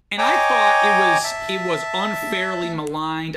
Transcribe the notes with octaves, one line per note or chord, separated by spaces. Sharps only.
C#5 D#5 G5 G#5 A#5 D6
E5 A5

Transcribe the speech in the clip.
and I thought it was it was unfairly maligned.